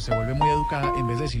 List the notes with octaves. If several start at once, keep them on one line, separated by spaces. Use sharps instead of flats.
E5
A#5
F4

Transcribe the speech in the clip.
se vuelve muy educada, en vez de decir